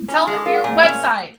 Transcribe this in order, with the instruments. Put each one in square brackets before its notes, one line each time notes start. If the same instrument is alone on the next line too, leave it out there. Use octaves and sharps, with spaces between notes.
[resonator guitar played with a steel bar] C#4 [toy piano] F4
[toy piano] D#4
[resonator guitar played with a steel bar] G#3 [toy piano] F4
[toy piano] G#4
[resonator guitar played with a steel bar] F4 [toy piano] A#4
[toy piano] F#5
[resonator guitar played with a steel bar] A#2 [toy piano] G#5
[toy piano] F5
[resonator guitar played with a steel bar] C#4 [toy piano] C#5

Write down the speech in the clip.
Tell your website.